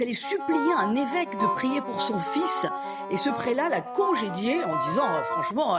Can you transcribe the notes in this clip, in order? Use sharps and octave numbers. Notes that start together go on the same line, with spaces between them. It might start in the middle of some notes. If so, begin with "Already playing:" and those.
C#4
C#4
A#4
F4
C#4
C#4
G3
G3
F4
C4
G3
G3
C#4
C#4
A4
F#4
C#4
C#4
G3
G3
C#4
A#3
G3
G3
B3
B3
F4
D4
B3
B3
E5
F4
C#5
A#4
E5
F4